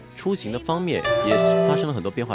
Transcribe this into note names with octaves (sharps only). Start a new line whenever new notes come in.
A#2 D5
F3 G4 E5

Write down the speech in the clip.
出行的方面也发生了很多变化。